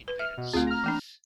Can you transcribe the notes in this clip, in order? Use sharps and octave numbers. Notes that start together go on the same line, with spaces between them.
B4
E5 F6
B2
D2 A3 C4 F4 G#4
A#5 F6
E3 A#3 D4